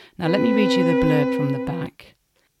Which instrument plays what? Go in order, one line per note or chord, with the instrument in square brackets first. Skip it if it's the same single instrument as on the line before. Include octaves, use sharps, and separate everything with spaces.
[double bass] C4 [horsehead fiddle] B4